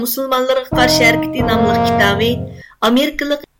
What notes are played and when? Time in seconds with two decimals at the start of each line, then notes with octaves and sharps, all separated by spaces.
0.72 F1 D#4
1.40 F1 F2 G#2 A#3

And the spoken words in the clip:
مۇسۇلمانلىرىغا qarshi ھەرىكىتى ناملىق kitobi, Amerikalik